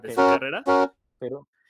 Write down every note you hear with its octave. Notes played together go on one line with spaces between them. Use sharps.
C#4 F#4 A#4
C#4 F#4 A#4